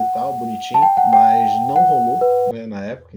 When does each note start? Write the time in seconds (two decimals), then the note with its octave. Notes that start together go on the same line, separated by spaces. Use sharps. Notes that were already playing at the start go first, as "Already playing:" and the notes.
Already playing: F#5
0.74 A5
0.82 G5
0.97 F#5
1.13 G5
1.76 F#5
2.21 B4